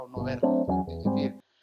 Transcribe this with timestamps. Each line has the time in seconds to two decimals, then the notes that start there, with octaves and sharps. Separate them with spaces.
0.16 G1 B2
0.42 F#3 A3 C4 D4
0.67 E2 G2 F#3 C#4
0.87 E2
1.05 G#2 G3 G#3 C4